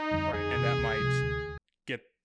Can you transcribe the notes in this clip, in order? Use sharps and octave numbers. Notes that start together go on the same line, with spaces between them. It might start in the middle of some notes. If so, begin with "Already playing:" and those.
Already playing: D#4
F2 D3 G3
F2 G#4
C3 E3
C#2
C3 F3 G#3
D2